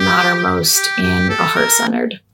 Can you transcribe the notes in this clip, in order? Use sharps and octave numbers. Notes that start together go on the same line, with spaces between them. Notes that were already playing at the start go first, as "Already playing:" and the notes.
Already playing: G4
G4
G4
A4
A#4